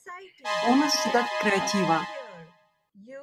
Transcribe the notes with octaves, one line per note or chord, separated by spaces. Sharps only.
D#5 G#5 A5 B5 C6